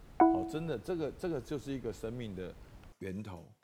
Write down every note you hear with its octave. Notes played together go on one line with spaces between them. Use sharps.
E4 F#5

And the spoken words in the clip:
好，真的，这个这个就是一个生命的源头。